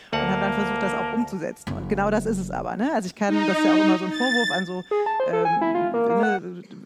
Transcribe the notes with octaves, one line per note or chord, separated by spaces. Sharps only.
D2 A#3 F#5 A5
F#1 F#3
D#4
A6
G#4
A5
C5
A4
G#5
E4
F4
A#3
A#3
F#5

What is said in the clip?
und haben dann versucht, das auch umzusetzen. Und genau das ist es aber. Ne? Also ich kann, das ist ja auch immer so ein Vorwurf an so ähm, ne,